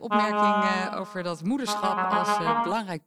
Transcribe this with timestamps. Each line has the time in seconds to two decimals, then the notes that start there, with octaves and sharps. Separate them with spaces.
0.11 G#3
0.31 G#3
1.67 G#3
1.82 G#3
1.97 F#3
2.11 G#3
2.27 G#3
2.46 A#3